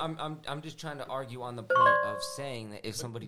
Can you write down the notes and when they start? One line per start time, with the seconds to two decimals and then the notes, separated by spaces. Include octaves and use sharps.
1.70 C5
1.75 C#6
1.81 C6
1.86 D5